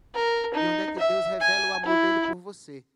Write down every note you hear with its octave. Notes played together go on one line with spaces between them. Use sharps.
A#4
D#4
E5
G#5
E4